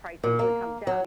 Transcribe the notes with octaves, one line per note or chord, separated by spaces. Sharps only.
A#2
A#3
F#3